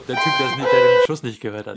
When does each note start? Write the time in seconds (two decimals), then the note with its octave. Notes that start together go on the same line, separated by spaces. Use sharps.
0.14 G5 C6
0.63 B4 C5